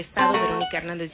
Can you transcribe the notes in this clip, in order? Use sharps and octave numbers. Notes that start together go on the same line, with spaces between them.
C4 A5
A3 F#4 A#4
F#5